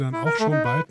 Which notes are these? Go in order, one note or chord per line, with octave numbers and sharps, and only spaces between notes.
E4
A#4
A3
D#4
B4